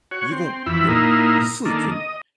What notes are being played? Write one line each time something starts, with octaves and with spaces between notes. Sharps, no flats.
F#4 C#5
C4
F2 E3 E4 B5
A#2 A#3 D#4 E4
D#3 A#3 D4 A4
D#5